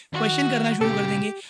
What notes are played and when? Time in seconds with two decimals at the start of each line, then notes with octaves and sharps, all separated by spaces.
0.13 D#3 F#4
0.81 A#2 C#3 G4 A4